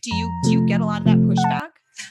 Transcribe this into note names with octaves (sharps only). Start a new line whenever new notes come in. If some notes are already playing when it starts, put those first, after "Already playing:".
F2 A#5
C3 F3 A3
F2
C3 F3 A3
F#5
A5